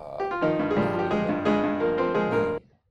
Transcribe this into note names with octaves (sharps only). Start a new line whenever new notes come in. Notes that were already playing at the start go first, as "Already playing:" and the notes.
G4
F4
D#3 F3 D#4
G2
G#4
F3 G3 G4
F3
G4
F3 G#3 G#4
G2
G2 G#3 G#4
G2
F3 A#3 A#4
F3 C4 C5
F3 G#3 G#4
G2 A#3 A#4